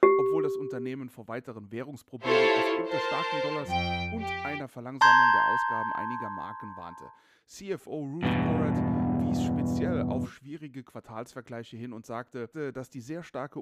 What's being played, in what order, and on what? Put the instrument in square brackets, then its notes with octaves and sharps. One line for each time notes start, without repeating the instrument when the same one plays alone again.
[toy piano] G4
[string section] E4 F4 G4 A4 C5 C#5
A#4 C5 A5
F2 G5
G4
[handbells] A5 A#5 C6 G6 G#6
[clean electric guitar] E2 G2 B2